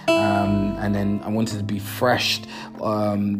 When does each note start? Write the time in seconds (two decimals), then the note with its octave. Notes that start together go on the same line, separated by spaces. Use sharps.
0.08 E4
0.44 G#1
1.51 G#2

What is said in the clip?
Um, and then I wanted to be fresh, um,